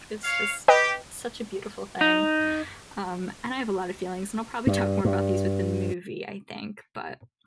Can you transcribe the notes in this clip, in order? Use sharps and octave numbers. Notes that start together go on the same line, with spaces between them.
C#5 F5
G4 B4 D#5 G5
D#4
G2
G2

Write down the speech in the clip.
It's just such a beautiful thing. Mm-hmm. Um, and I have a lot of feelings, and I'll probably talk more about these with the movie, I think, but a